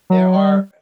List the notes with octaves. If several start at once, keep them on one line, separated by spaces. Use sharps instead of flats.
F#3
G3